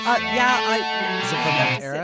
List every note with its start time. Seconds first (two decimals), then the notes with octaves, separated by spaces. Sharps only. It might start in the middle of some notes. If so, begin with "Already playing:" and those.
Already playing: A3
0.21 D#5 F#5 A5
0.49 A3 A4
0.77 D#5 F#5 A5
1.00 G3
1.05 F#3 A4
1.20 G3
1.34 E3 D#5 F#5 A5
1.42 B2
1.48 C3
1.62 B2 C5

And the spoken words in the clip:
So. Uh, yeah, I. Is it from me, I have that to era?